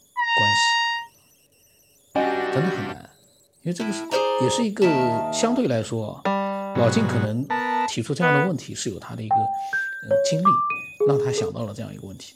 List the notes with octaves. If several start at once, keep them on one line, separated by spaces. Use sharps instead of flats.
A#5
G3 C#4 D4 F#4 G4 D#5 G#5
A2 E4
G#4 A#4 C5 D5 A#5
D#2 D#3 A#3 E5 A5
G3
G#2 B2 F#3
B3 A#4 A5
B3
G5
G6
C#5
D6
D#7
G#4
A4